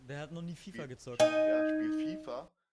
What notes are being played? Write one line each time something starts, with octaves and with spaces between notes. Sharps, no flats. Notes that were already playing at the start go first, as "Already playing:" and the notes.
D#4 G#5